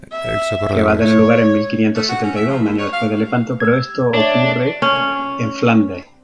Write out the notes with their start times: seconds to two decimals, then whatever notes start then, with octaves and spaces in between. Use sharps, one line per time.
0.13 E5
1.00 C#5
1.96 A3
2.09 F#4
2.23 C#4
2.36 E5
2.49 F3
2.66 D#2
2.79 C#5
2.92 F5
3.60 E6 G#6
4.14 D4 C#5 E5
4.82 C#4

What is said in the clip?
el socorro que va a tener lugar en 1572, un año después de Lepanto, pero esto ocurre en Flandes,